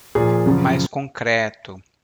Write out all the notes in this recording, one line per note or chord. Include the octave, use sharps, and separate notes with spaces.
A#2 F3 G#4
F#2 C#3 F3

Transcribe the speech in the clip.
mais concreto,